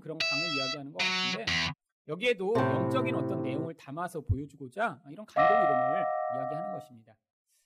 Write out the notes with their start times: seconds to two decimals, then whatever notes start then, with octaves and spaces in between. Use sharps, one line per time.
0.21 E5
1.00 F#3
1.48 E2
2.55 A2 C3
5.36 D#5 F5 F#5 D6 E6 A#6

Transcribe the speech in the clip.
그런 강을 이야기하는 것 같은데 여기에도 영적인 어떤 내용을 담아서 보여주고자 이런 강들 이름을 이야기하는 것입니다.